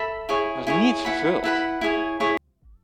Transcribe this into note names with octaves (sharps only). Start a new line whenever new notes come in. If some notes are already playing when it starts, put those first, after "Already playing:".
Already playing: A4 E5 B5
E4 G#4 C#5
E4 G#4 C#5
E4 B4 F#5 B5
E4 B4 F#5 B5
E4 G#4 C#5
E4 G#4 C#5